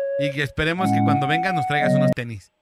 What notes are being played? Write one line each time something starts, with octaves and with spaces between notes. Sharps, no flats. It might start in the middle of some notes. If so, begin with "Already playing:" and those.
Already playing: C#5
A2 G#3 C#4 F#5
C#3 F#3 B3 D#5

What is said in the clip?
y que esperemos que cuando vengas nos traigas unos tenis.